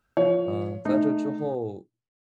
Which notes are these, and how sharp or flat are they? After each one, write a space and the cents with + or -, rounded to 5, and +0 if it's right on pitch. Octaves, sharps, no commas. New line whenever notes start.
F3 +0 C#5 +15
A3 -15 D#4 -25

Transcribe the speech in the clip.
嗯，在这之后，